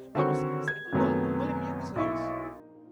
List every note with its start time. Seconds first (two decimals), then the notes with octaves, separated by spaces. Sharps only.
0.15 D3 D#3 C4 F#4 C#5 C#6
0.68 G#6
0.92 F#2 C3 D#3 F#3 A3 B3
1.96 B1 E4 C#6